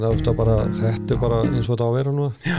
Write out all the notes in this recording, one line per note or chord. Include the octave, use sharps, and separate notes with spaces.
D#1 A#2 D#3
D1 A2
G#2 F3
G1 C2
C2 F#3 D4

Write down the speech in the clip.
þetta bara, þetta er bara eins og þetta á að vera núna